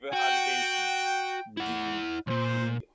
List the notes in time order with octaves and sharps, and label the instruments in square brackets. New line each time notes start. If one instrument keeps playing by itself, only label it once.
[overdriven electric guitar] F#4 [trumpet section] G5
[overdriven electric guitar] E4 F#5
[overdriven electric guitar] C#2 A#2 [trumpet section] C5